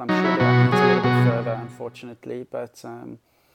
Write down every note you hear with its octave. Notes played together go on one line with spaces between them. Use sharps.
F#3 D#4
E4
B2 F#4
F#3 G#4
B2 F#4